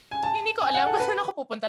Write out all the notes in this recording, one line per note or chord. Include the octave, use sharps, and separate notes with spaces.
G#5
A5
G#5
F#5
A4
B4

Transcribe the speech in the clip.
hindi ko alam kung saan ako pupunta.